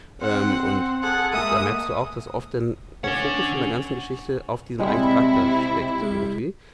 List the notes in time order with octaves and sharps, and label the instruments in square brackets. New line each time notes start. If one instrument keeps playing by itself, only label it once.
[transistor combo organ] C4 [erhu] F#5
[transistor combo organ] G#4 A4 [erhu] F#5
[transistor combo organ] G#3 A#3 E5 [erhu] D#6
[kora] C#4 [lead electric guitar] D4 F#5
[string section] C3 E4 [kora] G3 G#3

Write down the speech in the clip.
Ähm, und da merkst du auch, dass oft dann der Fokus von der ganzen Geschichte auf diesem einen Charakter steckt mm. irgendwie.